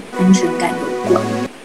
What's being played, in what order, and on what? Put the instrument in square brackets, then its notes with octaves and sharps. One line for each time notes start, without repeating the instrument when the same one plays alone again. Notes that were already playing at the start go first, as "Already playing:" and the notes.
[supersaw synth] B3 F#4 B4
A2 G#3 B3 F#4 C#5